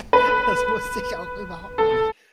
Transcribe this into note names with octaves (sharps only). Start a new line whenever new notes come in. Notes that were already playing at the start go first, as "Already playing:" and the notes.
B4
A4